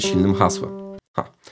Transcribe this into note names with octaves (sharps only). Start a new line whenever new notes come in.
G3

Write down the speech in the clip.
silnym hasłem. Ha,